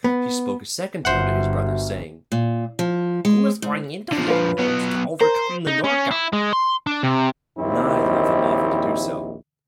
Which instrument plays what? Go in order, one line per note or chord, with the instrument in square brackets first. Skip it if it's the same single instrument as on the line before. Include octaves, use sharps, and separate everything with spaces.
[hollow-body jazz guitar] B3
[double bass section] G1 [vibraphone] F#4 E5 [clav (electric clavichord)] C5 F#5
[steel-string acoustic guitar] A#2
F3
G#3
G#2
[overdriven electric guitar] D3 F3
[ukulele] F4 B4
[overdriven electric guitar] F#3 B3
[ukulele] A#4 [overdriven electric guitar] C5
[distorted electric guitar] D#4
C#4
E4
G#3
C6
D4
C3
[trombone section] A#1 D#2 C4 D#4 E4